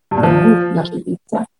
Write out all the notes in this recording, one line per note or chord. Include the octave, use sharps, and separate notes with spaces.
G2
A#2
F3